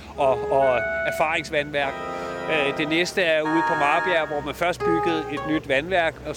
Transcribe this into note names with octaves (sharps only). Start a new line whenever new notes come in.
G#4
E5 F#5
F2 A#4 D#5 E5 G5 B5
D#4 F#4 A#4 G#5
G#4
G5
C#5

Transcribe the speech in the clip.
og, og erfaringsvandværk. Øh, det næste er ude på Marbjerg, hvor man først byggede et nyt vandværk, og